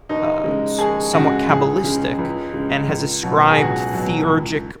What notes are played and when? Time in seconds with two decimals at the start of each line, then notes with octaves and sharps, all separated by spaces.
0.09 D#2 D#4
0.44 C#3 G#3
0.78 D#2 G#4
1.13 C#3 G#3 F#4
1.49 C#2 G#4
1.84 C#3 G#3
2.18 C#2
2.53 C#3 G#3
2.88 C#2
3.23 B2 F#3
3.51 G#4
3.58 C#2 F#4
3.93 B2 F#3
4.28 C#2